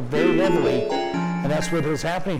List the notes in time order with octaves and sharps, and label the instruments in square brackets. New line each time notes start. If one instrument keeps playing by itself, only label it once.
[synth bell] A3 B3 E4 G4 G#4
F#3 F4 G#4 A5
G#4 A4 C#5 D5 E5
C#4 F4 B4 E5 G5 A#5
F3 C#4 D4 G#5 A5
G6 G#6 A#6 C7 D7 F7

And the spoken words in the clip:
very heavily. And that's what was happening